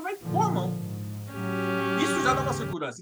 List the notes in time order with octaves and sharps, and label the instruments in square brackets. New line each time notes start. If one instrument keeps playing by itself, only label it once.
[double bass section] A#2 D3 F3
G#2
[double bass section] A2 F#3 [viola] C#4 G4
[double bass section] D#2 G#2 C#3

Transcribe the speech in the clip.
vai pôr a mão. Isso já dá uma segurança.